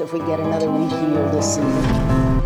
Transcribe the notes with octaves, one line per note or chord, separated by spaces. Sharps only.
G2
G#3
C4
E3
G2
G#3
C3
A3
C3